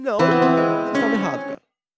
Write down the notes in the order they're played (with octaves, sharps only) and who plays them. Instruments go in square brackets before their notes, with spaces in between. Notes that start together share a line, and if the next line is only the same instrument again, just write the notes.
[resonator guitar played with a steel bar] E3 [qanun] C4
[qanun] B3
C4
[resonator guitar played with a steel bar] G#3
C#4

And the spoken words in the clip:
não, você estava errado, cara.